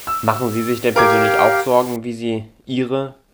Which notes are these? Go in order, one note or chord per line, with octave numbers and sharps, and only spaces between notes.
E6
G4 A#4 F5 D6 G#6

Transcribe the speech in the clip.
Machen Sie sich denn persönlich auch Sorgen, wie Sie Ihre